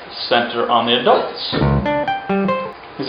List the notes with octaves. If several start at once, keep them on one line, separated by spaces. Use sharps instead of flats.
C#2
D4
G5
G3
C5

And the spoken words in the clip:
center on the adults. He's